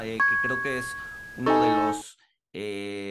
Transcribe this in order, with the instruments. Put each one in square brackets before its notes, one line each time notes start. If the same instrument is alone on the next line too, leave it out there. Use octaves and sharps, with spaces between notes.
[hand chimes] C#6 [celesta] G#6
[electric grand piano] D#4 A4 [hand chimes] G#5 C#6